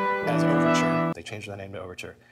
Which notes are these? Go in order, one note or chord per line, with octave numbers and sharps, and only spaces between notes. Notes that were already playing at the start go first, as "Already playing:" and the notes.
Already playing: G3 B4
E3 B3 D4
E5